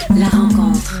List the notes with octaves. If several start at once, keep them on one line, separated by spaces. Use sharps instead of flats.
G3 A3
A3
G#3 A#3